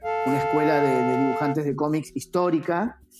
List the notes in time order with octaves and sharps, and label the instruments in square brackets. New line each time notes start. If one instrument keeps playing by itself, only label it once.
[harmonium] A4 F5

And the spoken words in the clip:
una escuela de, dibujantes de cómics histórica.